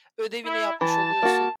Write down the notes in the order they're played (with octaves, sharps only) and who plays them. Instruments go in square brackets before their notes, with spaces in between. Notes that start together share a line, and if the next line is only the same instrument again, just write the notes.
[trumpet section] E4
[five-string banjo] E3 [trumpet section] A5
[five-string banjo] A#3 F#4